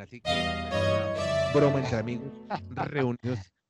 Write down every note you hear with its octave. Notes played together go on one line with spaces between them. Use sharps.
E2 B2 G3 D#5 F5
G2 E3 G3 C#5 D#5
F2 C#3 F3 D5 E5
F#2 D3 F#3 A3
B2 F#3 A3
F#2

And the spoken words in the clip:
Así que es pues, una broma entre amigos reunidos.